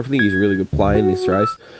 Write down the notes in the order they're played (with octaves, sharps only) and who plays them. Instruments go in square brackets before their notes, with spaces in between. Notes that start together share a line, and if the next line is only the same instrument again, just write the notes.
[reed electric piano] G#6
D2
F#4
E6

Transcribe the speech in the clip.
I think he's a really good play in this race.